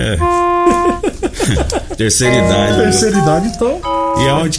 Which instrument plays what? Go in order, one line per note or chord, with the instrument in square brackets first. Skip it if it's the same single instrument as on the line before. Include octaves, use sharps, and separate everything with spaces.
[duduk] F4
[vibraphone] G#3 F4 A#4 D5 D#5 C6
F#4 F#5
G4 G5 C#6
F5
E4 C#5 G#5 B5 D#6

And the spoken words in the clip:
é. Terceira idade. Terceira idade, então. E aonde